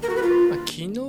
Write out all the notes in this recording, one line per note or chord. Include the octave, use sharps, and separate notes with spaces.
A#4
F#4
B4
F4